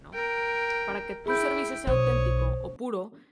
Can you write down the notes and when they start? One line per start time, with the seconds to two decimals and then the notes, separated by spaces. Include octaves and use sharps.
0.14 A#4 G5
1.26 E4 G#4 G5 B5 G6
1.87 B1 C5 C#5 D#6